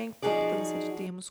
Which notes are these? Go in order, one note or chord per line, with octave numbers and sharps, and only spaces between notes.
F3 D#4 F#4 G#4 D5